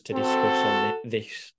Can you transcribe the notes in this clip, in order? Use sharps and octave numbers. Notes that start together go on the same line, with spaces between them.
C4 F#4 A4